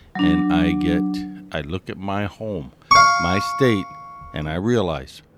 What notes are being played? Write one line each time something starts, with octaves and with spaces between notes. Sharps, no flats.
F#3 D4
F5 C#6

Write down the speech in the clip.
and I get I look at my home, my state, and I realize,